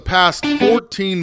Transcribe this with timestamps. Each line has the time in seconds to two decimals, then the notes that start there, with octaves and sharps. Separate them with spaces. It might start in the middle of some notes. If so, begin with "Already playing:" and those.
0.44 D4
0.61 B3